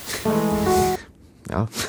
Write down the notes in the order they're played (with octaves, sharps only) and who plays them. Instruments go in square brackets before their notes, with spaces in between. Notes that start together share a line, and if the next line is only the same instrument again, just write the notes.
[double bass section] E3 G#3 [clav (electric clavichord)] A3
[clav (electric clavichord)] F#4